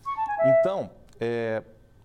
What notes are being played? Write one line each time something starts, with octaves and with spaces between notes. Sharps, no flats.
C#6
A5
G#5
E5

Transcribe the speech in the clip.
Então, é,